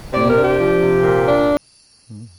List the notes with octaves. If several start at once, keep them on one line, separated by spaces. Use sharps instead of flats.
C3 D5
A#4
D4
G4
F3
C3
A#2
D4